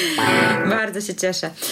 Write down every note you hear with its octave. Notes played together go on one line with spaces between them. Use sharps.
A2 C3 E3 F#3 A3